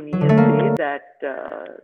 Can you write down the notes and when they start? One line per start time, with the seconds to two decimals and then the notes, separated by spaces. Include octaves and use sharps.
0.13 F#3
0.21 D3
0.29 A3
0.37 A#3